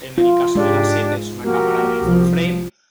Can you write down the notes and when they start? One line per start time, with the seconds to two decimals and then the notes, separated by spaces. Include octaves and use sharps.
0.18 F4
0.55 G#2 G#3 D4 G4
1.44 F3 A#3 F#4 G4 A#4
2.00 C2 F3